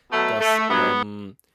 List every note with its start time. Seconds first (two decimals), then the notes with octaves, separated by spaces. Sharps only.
0.11 B2 F#3 A3
0.40 A3
0.69 G2 F#3 B3